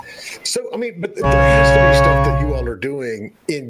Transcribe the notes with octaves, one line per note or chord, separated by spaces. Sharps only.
B1 C#3 C#5